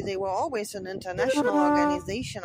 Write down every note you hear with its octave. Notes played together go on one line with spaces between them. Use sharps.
B4
C5
D4
B4
D4